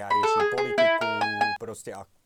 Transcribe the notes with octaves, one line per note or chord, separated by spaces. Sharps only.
B5
A4
G#4
G#4
E4
A#4
G#5
G#5